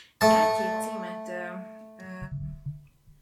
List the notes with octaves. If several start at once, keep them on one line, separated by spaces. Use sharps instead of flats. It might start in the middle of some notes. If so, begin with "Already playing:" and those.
A3 A5